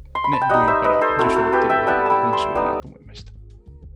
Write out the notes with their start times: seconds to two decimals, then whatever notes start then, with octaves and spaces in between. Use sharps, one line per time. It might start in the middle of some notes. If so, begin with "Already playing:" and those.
0.15 C6
0.24 B5
0.33 A5
0.41 G5
0.49 G3 D#4 D#5 F#5
0.68 C5 E5
0.84 B4 D#5
1.01 A4 C5
1.19 A3 C4 E4 F#4 A4
1.36 F#4 A4
1.52 G4 B4
1.69 E5 G5
1.87 G3 B3 E4 F#5 A5
2.06 G5 A5 B5
2.33 A5 C6
2.55 G3 B3 D#4